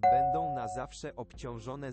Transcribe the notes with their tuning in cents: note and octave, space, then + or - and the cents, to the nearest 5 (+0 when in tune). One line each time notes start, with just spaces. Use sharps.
C#5 +0 F#5 -15